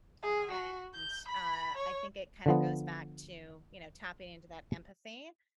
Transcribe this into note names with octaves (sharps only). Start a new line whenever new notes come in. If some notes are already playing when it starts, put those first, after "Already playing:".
G#4
F#4
G6
B5
C#5
D3 F3 B3